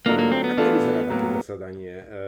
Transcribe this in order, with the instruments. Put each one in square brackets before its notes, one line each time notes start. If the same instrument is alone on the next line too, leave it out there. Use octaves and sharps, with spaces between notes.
[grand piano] D3 F#3 A3 D4 F4 [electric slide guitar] A#3
[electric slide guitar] A#3
C4
B3
[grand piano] E3 A3 D4 F4 A4
A2 F#3 A#3